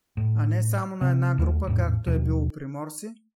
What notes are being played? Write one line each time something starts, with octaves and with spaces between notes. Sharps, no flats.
A2
C3 C4
D#2 D#3 F#3 A3
G#1 E2 A2
D#2 B2 F3